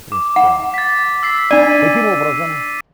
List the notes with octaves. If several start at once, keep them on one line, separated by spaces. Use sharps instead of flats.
D6
F#5
A6 B6
E6 B6 C7
D4 D5 B6 D#7